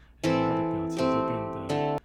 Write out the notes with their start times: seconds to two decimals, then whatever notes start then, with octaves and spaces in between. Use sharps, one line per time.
0.24 E3 C4 E4 A4
0.97 A3 C4 G4
1.69 D3 A3 E4